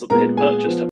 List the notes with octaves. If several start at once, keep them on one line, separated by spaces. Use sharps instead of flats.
A#2 G#3 B3 A#4 A#5
G#4 G#5
F3 B3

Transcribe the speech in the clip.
that they had purchased have